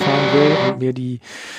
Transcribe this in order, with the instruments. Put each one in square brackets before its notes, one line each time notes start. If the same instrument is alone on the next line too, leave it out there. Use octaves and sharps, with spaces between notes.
[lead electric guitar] G3 F#4